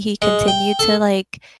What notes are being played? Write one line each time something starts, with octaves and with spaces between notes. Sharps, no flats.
G#3
G5
A4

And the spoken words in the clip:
He continued to like,